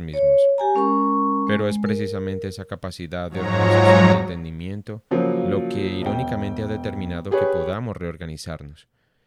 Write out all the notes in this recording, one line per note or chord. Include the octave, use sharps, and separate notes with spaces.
C#5
G4 G#5 A#5
G#3 C#4 A#4 A#5 C#6
G#3
A#4
G#2 F3 F#3 C#5 A#5
C#3 F3 F#3 A#3
E1 G5
G4 G#4 B4 C#5